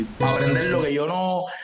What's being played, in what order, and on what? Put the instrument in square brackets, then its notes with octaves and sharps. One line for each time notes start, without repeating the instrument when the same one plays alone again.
[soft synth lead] C3 [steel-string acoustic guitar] B4
[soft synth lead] C#3
C3
C3